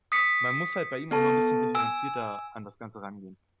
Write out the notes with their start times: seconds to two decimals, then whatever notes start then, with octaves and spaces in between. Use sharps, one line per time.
0.12 D#6 B6 C#7
1.11 B3 A4 A5
1.75 G#5 E6